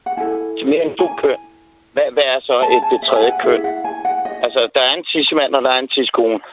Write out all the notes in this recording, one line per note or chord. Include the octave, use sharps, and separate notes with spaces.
F#5
E4 A4 G#5
G#5
A5
G#5
E5
G#5
F#5
E4 G#4 E5
F#5
G#5
F#5
D#5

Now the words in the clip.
Til mere end to køn. Hvad, hvad er så et, det tredje køn? Altså, der er en tissemand, og der er en tidskone.